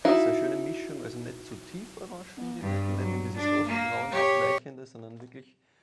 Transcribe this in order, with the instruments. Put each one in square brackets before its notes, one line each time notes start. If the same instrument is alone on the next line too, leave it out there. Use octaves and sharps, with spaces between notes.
[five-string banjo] D#4 E4 F#4 F5
[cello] G2
F#3
D4
A#3
G4 C#5